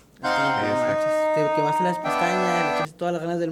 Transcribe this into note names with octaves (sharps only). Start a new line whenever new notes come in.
C4 D#4 F5 F#5 C6 G6
D#4
B3 D4 E5 G5